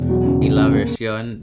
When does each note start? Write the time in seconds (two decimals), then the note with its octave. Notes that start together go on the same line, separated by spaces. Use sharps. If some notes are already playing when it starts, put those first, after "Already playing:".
Already playing: E1
0.09 F#3
0.24 C#3
0.40 C#2
0.56 C#3
0.72 A#3